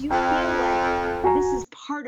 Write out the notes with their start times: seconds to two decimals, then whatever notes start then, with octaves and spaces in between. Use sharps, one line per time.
0.11 F2 G5
1.24 F#4 G#5 A#5